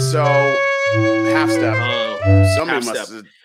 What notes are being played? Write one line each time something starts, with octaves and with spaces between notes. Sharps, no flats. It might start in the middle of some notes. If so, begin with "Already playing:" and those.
Already playing: C3
C#5
A2
B4
C#5
C5
C#5
D5
G2 E5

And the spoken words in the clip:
So half step. Oh, Somebody must step.